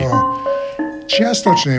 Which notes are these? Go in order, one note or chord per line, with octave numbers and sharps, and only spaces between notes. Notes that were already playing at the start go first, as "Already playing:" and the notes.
Already playing: C5
C#4 C6
C#5
D#4
C#5
F4 A#5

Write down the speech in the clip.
Čo. Čiastočne